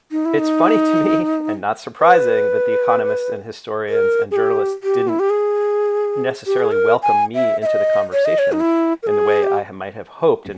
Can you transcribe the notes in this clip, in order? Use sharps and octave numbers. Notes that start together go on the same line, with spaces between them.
D#4
E4
D#4
B4
A#4
G#4
G4
G4
E4
G4
G#4
G4
G#4
A#4
G#5
E5
E5
D#5
C#5
D#5
C#5
D#4
E4
A#4
G#4
G4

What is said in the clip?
It's funny to me and not surprising that the economists and historians and journalists didn't necessarily welcome me into the conversation in the way I might have hoped mm-hmm.